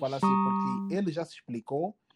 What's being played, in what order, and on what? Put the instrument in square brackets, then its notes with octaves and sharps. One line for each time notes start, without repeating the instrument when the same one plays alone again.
[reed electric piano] G3 [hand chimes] A#5 C#6 D#6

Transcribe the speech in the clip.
falando assim, porque ele já se explicou